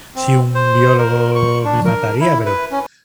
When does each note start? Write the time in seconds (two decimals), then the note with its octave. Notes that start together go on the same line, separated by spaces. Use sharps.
0.16 C4
0.55 C5
0.98 A#4
1.35 C#6
1.65 D4
1.85 A#4
2.21 E4
2.46 B4
2.72 C#4